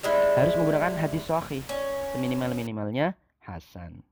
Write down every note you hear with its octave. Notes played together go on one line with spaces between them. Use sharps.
G3 G#3 E4
C#4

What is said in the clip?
Harus menggunakan hadis sahih seminimal-minimalnya hasan.